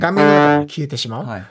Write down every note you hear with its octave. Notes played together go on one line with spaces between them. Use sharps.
D3